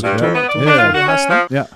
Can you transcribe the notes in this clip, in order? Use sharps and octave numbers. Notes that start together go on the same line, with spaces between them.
G2
F2
B3
D5
D4
F4
F#4
C#4
F3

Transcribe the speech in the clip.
so einen Turner, Turner ja, vor dir hast, ne? Ja.